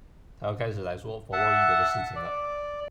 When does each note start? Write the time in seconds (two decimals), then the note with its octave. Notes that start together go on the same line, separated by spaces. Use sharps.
1.33 E5 F#5 A5
2.16 D5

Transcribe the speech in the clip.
他要开始来说弗洛伊德的事情了。